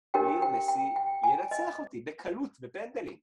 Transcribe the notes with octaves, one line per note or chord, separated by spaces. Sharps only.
D4 G4 A#4 C#5 G5
G5
G5
G5
G#5
D#5